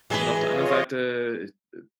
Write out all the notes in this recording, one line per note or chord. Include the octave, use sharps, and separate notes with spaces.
E3 F#3 G#3 G#4 B4
F4 C#5 D#5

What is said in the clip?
Und auf der anderen Seite, äh,